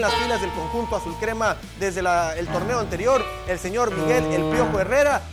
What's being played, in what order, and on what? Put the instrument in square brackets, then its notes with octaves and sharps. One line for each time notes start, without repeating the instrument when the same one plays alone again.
[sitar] A#3 A4 A#4
[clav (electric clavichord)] D#2 A2
F#4 D5
[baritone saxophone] D#3 [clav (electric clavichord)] E3
[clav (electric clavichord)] A2 E3